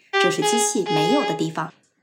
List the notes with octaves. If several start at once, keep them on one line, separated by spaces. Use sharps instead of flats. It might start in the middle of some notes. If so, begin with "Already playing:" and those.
G4
G#4
G#4